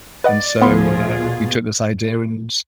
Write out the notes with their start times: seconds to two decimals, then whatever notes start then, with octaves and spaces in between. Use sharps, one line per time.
0.24 B4 D5 D#5 F#5
0.61 D2 A#2 F3 B3 F4 G#4 B5 C6
1.17 B2